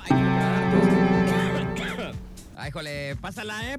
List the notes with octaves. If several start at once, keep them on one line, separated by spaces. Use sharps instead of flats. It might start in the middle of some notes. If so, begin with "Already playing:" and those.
C3 F#3 A4
E2 G3